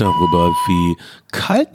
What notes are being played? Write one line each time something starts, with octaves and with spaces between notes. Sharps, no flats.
B5